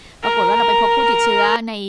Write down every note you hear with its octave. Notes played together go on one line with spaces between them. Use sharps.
A#4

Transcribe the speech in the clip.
ปรากฏว่าเราไปพบผู้ติดเชื้อใน